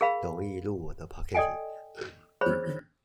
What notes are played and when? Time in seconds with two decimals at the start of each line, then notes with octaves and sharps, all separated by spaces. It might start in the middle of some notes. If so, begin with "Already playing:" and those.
0.01 G#4 A#4 F5 B5
1.34 A4 D5 D#5 G5 G#5
2.41 G#4 C5 C#5 B5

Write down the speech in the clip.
容易录我的 p o c a s t